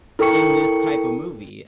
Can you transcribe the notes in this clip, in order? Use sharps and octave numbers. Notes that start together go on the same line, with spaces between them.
E4 A4 A#4 G5 C#6 C#7